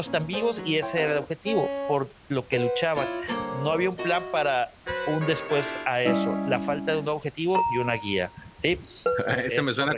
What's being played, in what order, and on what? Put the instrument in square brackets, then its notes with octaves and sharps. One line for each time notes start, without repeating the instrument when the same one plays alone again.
[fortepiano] A#2 C#4
A3 G#4 C5 D5
F#3
E4 C#5 G5 C6
C4 D#4 G4 A#4 F5 F#5
[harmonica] C#4
[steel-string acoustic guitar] B4 C5 F5 F#5
E4 F4 C#5 D5
D3 G3 A#3 C5 C#5
E4 F#4 D#5
[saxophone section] F#3 B4 C5
A2 C3 D#3 C#5
B2 D4 E4 F4 G4 A4
[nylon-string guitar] G3 C#4 E4 D#5
[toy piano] A#5
B4